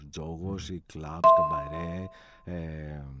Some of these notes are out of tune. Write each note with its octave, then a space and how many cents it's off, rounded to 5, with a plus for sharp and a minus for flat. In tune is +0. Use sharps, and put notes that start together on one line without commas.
E5 +0 C6 +0